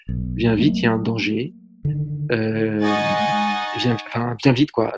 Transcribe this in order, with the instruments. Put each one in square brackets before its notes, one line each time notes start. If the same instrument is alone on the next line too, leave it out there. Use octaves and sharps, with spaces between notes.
[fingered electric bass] B1
F#3 A3 A#3
D3 D#3
[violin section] D#4 D#5 F#5 G#5 C#6 A6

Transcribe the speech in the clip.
«Viens vite, il y a un danger». Enfin, viens vite quoi.